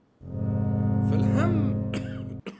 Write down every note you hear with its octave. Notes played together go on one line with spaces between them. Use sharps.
F1 G#2